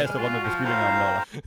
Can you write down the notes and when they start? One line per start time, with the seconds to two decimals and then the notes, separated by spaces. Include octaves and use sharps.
0.05 G3 G#3 F6
0.18 F4 F#4
0.44 F3 G5
0.64 A2 C5 F5 A#5
0.85 C4